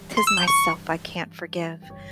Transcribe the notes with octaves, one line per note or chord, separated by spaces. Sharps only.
C6
E6
G6
C#6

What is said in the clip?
Tis myself I can't forgive.